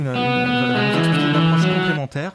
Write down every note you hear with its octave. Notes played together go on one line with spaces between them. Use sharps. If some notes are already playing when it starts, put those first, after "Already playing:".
B3
B3
G#3
E3
D3
E3
F#3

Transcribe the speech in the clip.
va, nous expliquer une approche complémentaire,